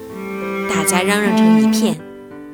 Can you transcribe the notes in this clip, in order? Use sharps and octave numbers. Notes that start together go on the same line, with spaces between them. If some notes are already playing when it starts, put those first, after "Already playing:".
G3
A3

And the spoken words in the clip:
大家嚷嚷成一片。